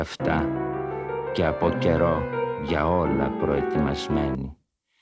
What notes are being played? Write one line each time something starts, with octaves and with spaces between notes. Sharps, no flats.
C#2 C#3 E3 G3 C4
E4
F#4
G4
A4
A#4
C5
D5
C2 B2 G#3 C5
C5
C5
B4
A#4
G#4
A2 E3 G3 A4
G#4
G4
F#4
C#4
E4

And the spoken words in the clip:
αυτά και από καιρό για όλα προετοιμασμένοι.